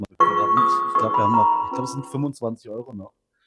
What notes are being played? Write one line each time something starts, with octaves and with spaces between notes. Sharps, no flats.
F4 G#4 B4 C#6
D#6
D#4 G#4 B4 C#6
B5
A#5
B5
C#4 F4 B4